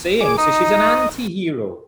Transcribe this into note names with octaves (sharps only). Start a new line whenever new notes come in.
G#4 D6
D#4 D#5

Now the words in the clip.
saying, so she's an anti-hero,